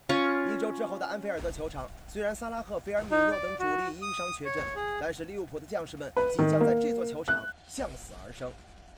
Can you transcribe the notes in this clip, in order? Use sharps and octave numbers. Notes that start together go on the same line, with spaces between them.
C#4 F4 C#6
D#4
D5
F#4
D#6
C#5
G#4
B4
D#3
A#3
F#6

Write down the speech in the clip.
一周之后的安菲尔德球场，虽然萨拉赫、菲尔米诺等主力因伤缺阵，但是利物浦的将士们即将在这座球场向死而生。